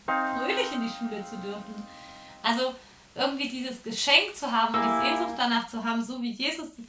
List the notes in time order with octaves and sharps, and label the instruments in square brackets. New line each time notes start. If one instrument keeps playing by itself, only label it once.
[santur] C4 D#4 F5
[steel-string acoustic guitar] A#3 [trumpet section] E4 G4 G#5 [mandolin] E6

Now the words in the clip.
fröhlich in die Schule zu dürfen. Also irgendwie dieses Geschenk zu haben und die Sehnsucht danach zu haben, so wie Jesus das